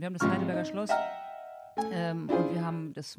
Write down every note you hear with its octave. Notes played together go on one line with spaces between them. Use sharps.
G#1 G#2 C3 F3 C#6 F6
D#4
D#5 E5 F#5 G5 A#5 F6
A3 G#5
D4 E4 F4 G#4 C5